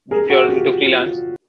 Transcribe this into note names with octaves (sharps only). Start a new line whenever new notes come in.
G#4 A#4
F#4 G#4
F4 G4
F4